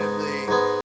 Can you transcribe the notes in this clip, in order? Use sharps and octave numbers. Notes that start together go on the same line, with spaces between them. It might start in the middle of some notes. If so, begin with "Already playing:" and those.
Already playing: G#2 G#3 B3 A5
G#2 G#3 B3